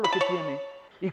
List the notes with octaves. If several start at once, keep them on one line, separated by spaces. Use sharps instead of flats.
B5
A5
C#5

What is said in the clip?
lo que tiene y